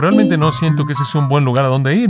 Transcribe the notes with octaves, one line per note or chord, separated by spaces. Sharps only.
C4 D#4
G#1 B2 C6 C#6 D#6
D3 C6
B5 C#6 E6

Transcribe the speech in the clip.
Realmente no siento que ese es un buen lugar a donde ir.